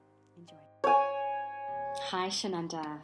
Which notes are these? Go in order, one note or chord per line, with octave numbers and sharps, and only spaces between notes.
C#5 G#5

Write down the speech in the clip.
Enjoy. Hi, Shananda.